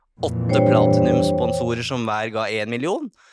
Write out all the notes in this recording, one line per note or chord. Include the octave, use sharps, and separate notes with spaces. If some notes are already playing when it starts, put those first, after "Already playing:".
F2 A#2 E3
G2 C5 C#5 G5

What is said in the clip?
åtte platinum-sponsorer som hver ga én million,